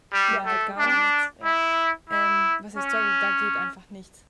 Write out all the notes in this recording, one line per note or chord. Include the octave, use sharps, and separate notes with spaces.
G3
A3
D4
E4
E4
C#4